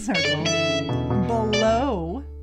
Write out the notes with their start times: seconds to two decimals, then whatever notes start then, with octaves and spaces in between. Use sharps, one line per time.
0.15 C#5
0.25 D3 D5
0.40 E3
0.46 E5
0.53 D3
0.68 C#3
0.89 B2
1.10 B2
1.54 D5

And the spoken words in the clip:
circle below